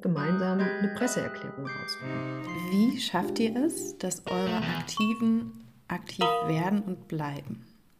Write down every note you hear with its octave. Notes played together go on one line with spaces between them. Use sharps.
F#2 D#6 F#6 G6
G#3 G4 B4 D#5 G6 G#6
B4 D#5 E5 F#6
D6 G6 C7
C3 D#4
F3 C6 C7
G#3 D4 F4 G4 G#4
A#4
A3
E2
C#6 E7
A#4 F5 A#5 B5 D#6 G7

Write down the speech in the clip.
gemeinsam eine Presseerklärung rausgeben. Wie schafft ihr es, dass eure Aktiven aktiv werden und bleiben?